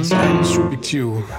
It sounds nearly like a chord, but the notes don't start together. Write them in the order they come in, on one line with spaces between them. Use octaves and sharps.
F#3 A2 F2 F3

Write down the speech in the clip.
ens egen subjektive